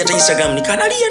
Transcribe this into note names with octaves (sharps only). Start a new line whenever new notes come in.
A#4
D#5
G5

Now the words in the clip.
hata instagram nikanalia